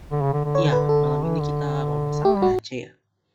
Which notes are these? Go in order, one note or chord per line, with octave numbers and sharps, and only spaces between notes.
D3
C#3
D3
D3
C#5
B4
A4
E3
D3
A3 G4
G3
F#4